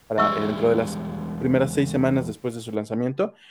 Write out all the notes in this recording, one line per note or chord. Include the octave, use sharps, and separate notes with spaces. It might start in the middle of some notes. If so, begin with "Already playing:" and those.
E2 G3 G#3 E5 C#6 E6